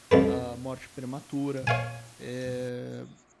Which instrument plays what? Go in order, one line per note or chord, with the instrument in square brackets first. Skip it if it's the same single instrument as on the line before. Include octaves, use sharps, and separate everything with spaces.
[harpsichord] C2 F2 B4
C#5 F5 G#5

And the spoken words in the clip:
a morte prematura. É,